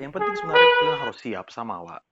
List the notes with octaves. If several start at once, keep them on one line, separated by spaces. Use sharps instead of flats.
G#4
B4